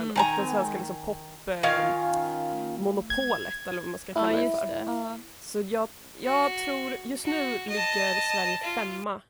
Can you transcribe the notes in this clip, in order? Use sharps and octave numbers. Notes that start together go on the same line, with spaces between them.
D#3 G#5 A#5
D#3 C#4 F4 F5
G#6
E4
F#4
F#4
D#5 A5
F4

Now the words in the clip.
Mm. och den svenska liksom pop monopolet eller vad man ska kalla Ja det för. det. Så jag, jag tror, just nu ligger Sverige femma